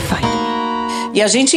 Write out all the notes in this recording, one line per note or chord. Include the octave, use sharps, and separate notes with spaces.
A#3 D#4 F#4 A#5 B5